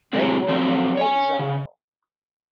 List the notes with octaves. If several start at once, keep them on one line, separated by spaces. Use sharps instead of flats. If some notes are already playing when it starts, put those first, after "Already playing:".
A2 C3 F#3 G#3 C4
F3 F#3 A3 C4
C#5 G#5
C#3